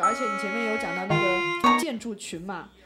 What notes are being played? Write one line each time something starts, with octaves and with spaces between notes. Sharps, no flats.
C#4 E6
D#3 F4
D#3 B3 C#5 A#5